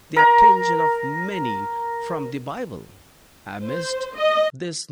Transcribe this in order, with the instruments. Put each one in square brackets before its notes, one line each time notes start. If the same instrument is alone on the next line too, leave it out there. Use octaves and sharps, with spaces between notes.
[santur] A#4 A#5
[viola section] C5
D#5